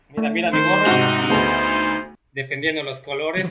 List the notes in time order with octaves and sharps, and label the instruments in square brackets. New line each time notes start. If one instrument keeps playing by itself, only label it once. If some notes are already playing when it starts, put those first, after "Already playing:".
[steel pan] A3
[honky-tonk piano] D#3 [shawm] C5
[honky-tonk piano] G#2 C3 [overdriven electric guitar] D#4 [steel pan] F#4
[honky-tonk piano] D2 B3 [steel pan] A3 G#4 A5 [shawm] C5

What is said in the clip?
mira, mira mi gorra, aquí defendiendo los colores.